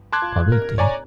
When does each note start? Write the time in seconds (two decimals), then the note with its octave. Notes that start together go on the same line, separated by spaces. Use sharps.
0.12 A5 C6 D6 F#6 G#6
0.52 A#4
0.78 C#5 D5 G#5 A#5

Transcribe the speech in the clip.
う歩いて1